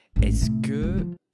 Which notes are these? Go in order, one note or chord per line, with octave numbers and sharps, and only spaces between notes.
A1 G#2
A2 C3
E1 F#2
F3 F4